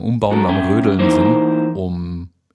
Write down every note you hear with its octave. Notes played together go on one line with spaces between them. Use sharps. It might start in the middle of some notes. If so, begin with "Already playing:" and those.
F#2 F#4 A4 A#4
F#2 C#4 E5 G5
E3 A#3 D#4 E4 C5